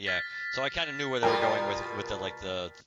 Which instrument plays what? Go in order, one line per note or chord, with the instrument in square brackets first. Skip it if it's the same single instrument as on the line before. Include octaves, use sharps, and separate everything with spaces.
[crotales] F6 A6 B6
[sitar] B2 G3 F4 [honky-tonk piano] A#4 G5 A#5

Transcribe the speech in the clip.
Yeah, so I kind of knew where they were going with with the like the